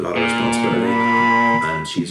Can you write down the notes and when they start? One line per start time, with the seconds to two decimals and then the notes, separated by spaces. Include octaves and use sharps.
0.16 A#2
0.89 B5